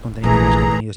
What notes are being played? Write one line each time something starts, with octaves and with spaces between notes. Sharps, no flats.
A#1 E3 A3 G#4 A#5